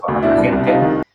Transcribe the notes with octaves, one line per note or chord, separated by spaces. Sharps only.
D2
B2 D4 E4
C2
C2
C3 D#4 F4
D#3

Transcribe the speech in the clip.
con otra gente,